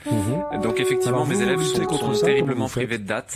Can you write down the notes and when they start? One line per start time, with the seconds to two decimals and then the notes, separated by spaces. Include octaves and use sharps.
0.06 D4
0.51 F#4
0.96 F#4
1.41 F#4
1.87 G#4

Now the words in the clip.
Mhm. Donc effectivement, mes élèves sont, terriblement privés de dates.